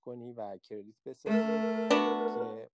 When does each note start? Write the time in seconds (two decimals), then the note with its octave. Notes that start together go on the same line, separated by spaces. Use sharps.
1.27 A3 A#4
1.90 B3 D4 F#4